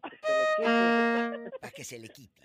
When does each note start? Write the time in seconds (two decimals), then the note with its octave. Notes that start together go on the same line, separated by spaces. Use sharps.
0.24 D#5
0.63 A#3